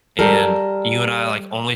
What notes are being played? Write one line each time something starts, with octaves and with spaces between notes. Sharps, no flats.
G3 A4 A#4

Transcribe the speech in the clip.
and you and I like only